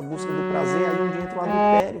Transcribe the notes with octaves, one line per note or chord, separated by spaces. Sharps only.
F#3
G#3